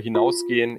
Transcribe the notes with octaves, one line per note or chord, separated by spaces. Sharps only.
F4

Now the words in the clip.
hinausgehen,